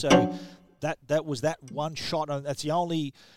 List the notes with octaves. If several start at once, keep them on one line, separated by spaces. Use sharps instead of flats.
F3 F#3 C#4 D4 F4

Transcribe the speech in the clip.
yeah. So that that was that one shot, and that's the only.